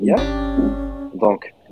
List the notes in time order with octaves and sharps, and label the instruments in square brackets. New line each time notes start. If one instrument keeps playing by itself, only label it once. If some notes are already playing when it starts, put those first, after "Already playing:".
[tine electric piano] G1 [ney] C#4 [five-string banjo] D4 G4 C#5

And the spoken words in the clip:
ديالك. donc